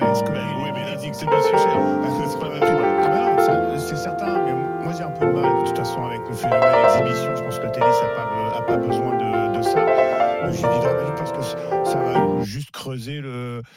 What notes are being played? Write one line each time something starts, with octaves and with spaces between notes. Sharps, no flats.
A2 G3 A#3 A#4 D5
A#4
A4 C5
A4
G4 A#4
G2 D3 A3 C4
F4 A4
F4
G4
G4
F4
F4
G4
F4 A4
E2 E3 A3 F4
F4
G4
A#2 F3 C4 F4 A4
G4 A#4
F5
C5 E5
C5 E5
A#4 D5
C5 E5
C3 F3 A3
A#4 D5
A#2 A3 C4 F4
G4
G4
F4
F4
G4
F4 A4
C5 E5
C5 E5
E5
D5 F5
E2 C3 F3
A#4 D5
A4 C5
G4
F4
G4
F2 D3 G3 A#3 G4 A#4